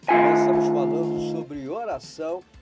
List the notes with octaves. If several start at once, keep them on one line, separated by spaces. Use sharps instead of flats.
D#3 A3 F4 G#5